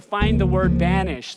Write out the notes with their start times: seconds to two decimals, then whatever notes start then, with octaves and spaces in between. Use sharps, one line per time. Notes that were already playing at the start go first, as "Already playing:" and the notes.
0.21 C#2 C#3 F3 A#3
0.63 C#2 C#3 F3 A#3